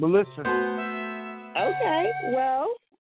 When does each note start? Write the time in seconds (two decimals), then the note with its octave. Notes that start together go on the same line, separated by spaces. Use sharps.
0.21 C3
0.45 A3 B3 F#4 C5 A5 G6
0.77 E5
1.58 C#3 F#5 G6